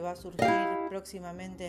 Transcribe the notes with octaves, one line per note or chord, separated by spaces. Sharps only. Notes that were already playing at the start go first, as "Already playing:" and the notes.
E4 G4 D#5 F5